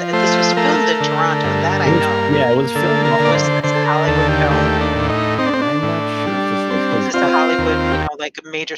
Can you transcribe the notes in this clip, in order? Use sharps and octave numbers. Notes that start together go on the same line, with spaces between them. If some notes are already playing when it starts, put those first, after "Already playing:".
Already playing: F3
A3 C5
A3 A#4
D3
G2
A#3
A#3
D3 A4
A#4
D3
D5
C5
D3 C5
A4
A#4
D#2 A4
G4
A3 G4
D4
A2
D#4
C4 D#4
D4
C4
D4
A2
G3
C4
C4 F4
D#2
G4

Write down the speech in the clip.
this was filmed in Toronto. That I know. yeah, it was filmed in Or was Toronto. this a Hollywood film? I'm not sure if this was because this a Hollywood, you know, like a major